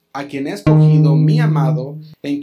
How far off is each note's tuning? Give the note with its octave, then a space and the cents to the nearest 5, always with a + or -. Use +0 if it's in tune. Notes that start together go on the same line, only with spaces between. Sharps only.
D#3 -15